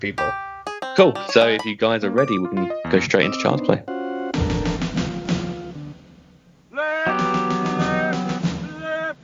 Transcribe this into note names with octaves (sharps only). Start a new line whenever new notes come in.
G4
G#4
C4
A3
G3
C#5
G#3
B5
A#3
D6
F4
F4
D#5
E2
C4 D#5 D6 E6
B3 D4 D#4 C5
C#4 F4 F#4 C5 F#5
D4 A4 A#4
F4
D3
F#3 B3 G4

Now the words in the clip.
people. Cool. So if you guys are ready, we can go straight into child's play. Left, left, left,